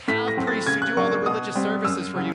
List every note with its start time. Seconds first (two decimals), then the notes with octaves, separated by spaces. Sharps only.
0.08 A2 B6
0.28 A#6
0.37 F#3 A3 C4
0.47 A6
0.67 C#3 G#6
0.82 F#6
0.97 F#3 A#3 D4 C#6
1.11 C#6
1.26 B2 D#6
1.55 G3 C4
1.85 F#2 E6
2.15 C#3 F#3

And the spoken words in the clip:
have priests who do all the religious services for you.